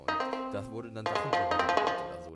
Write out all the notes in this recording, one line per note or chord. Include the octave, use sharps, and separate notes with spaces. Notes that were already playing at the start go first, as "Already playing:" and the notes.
D#4
C4
C4
F3
G#3
F3
D#4
C4
F3
G#3
F3